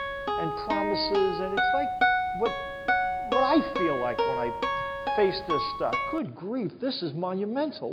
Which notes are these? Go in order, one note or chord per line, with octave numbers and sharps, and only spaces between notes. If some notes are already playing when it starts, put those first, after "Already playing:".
Already playing: C#5
G#4
D#4
G#4
F#5
F#5
C#5
F#5
C#5
C#5
A#4
C#5
G#5
C#6
C#5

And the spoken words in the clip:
and promises, and it's like what, what I feel like when I face this stuff. Good grief, this is monumental.